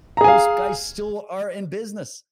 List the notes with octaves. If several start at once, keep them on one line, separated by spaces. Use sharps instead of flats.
G#4 F5 G#5 A#5